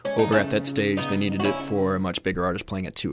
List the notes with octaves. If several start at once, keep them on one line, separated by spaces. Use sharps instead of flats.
G#3 C#4
D#4
A3 C#4
C#3
C#3
C#3 B3 D#4
D#4
F#4
C#4 E4
C#3